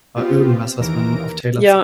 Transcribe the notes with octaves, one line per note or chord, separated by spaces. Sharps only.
B3 C4 F4 G4
D#2 E3 A#4 A#6 D7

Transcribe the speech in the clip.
war irgendwas, was man auf Taylor ja.